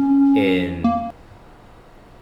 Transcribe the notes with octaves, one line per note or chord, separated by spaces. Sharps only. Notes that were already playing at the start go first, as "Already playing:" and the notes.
Already playing: C#4
A#3